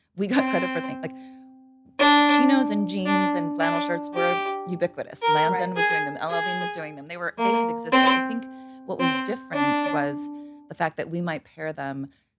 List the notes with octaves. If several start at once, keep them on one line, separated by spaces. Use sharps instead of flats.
C4
D4
D4
D4
G4
A#4
G#4
G#4
A#3
C4
C4
D4